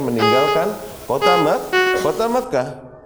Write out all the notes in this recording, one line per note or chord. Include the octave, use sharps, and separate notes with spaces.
G#4
G#4
F#4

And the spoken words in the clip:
meninggalkan kota Mek kota Mekah.